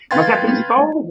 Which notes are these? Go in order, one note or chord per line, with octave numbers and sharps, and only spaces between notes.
B4 F5 G5 C6 G#6 A6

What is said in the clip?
Mas a principal